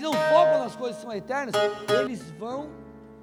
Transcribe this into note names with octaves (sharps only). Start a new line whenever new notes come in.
D#3 D#4
G#3 G#4
G#3 G#4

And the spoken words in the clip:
não focam nas coisas que são eternas, eles vão